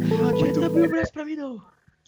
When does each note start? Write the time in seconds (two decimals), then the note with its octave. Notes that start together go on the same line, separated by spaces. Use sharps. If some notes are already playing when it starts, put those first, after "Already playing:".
Already playing: A2 E3 G3 B3
0.11 A4
0.33 B4